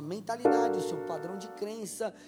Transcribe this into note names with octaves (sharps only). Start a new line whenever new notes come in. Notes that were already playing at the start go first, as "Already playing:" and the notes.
D4 F#4 A4 A#4 F5